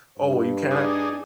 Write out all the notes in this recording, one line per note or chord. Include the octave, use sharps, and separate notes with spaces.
G2
D4 D#4 G#4